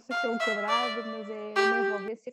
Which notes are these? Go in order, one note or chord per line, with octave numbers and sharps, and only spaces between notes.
F5
E5
D5
G4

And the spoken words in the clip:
sei se é um quadrado, mas é uma envolvência